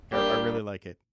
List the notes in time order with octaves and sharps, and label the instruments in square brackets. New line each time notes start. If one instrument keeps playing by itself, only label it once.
[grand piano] G3 A#3 D4 [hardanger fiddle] G4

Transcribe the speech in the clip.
I, I really like it.